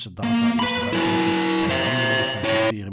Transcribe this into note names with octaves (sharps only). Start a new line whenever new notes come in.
A#3
B4 B5
F#3 E4
C5 E5
E4 C#5